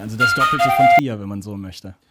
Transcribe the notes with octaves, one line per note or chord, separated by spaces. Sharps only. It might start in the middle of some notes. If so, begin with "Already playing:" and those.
F6
D#6
F5
G5
F5